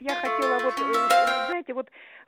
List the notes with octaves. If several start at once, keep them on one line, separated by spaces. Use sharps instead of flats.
F4
A3
F4
A3
C#4
F4 E5
C4 F5
C4 G5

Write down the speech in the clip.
Я хотела вот, э, знаете, вот